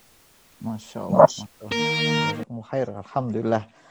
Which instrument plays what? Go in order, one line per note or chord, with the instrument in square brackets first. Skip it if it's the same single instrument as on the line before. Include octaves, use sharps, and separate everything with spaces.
[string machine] D#3 A#3 [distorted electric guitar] A#4